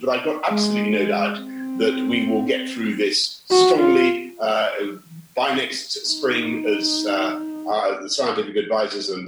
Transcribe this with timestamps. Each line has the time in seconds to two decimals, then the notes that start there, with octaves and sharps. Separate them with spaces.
0.49 G#3
0.93 G#3
1.35 C4
3.51 F#4
3.79 F4
6.09 D#4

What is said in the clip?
But I've got absolutely no doubt that we will get through this strongly by next spring, as the scientific advisors and